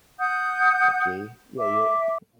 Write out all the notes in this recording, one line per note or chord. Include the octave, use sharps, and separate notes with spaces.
F#5 D#6 G6
E5 D6